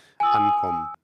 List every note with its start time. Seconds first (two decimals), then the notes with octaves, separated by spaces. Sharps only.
0.20 G#5
0.23 E6
0.26 D#6